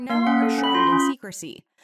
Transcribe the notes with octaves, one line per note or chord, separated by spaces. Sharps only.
A#3 F5
C#4 F#5
A4
C#4
B5
F4 C6
C#4